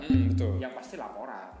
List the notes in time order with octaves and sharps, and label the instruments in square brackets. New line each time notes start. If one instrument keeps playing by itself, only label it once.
[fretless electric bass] F#2 C4